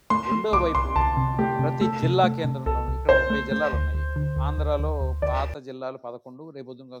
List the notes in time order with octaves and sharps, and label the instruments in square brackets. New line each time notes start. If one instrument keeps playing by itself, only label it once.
[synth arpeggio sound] A3 [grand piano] C6
[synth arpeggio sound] A3
[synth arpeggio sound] C2 [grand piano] D6
[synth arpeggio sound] C2 [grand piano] C6
[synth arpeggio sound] C2 [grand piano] A5
[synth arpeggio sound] C3
[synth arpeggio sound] A3 [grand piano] G4
[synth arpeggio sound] C3
[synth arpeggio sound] A3 [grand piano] A4
[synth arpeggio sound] C3
A3
C3
[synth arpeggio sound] C2 [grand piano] A4
[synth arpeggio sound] C2
[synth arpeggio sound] C2 [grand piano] C5
[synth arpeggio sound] A3
A3
D2
D2
D3
D2
D2
D2
D2
[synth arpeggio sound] D2 [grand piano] D5